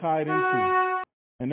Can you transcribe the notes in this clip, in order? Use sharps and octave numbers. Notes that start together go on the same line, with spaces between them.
F#4